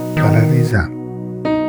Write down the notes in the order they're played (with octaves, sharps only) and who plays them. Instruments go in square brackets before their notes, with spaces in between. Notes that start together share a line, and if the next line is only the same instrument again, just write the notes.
[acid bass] D#3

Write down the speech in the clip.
para rezar.